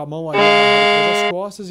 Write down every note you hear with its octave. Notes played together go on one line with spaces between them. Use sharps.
G#3 F5